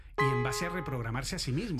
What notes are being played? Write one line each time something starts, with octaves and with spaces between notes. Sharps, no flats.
G#4 C6 B6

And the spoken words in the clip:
y en base a reprogramarse a sí mismo.